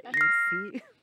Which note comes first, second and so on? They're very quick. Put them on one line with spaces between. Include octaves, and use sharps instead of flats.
A#6 C7 F6